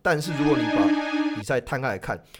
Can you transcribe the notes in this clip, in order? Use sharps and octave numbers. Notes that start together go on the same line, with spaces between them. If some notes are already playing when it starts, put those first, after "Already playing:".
D4 D#4 G#5